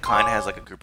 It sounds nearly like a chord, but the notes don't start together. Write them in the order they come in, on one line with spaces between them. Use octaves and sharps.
C6 G#5 D6 C#5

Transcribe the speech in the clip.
kind of has like a group